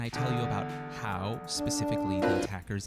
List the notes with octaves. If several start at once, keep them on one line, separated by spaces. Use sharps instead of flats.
E2 D3
D4
F#3 A#3 C4 F4 B4